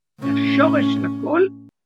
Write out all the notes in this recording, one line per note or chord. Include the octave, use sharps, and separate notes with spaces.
A2 C#4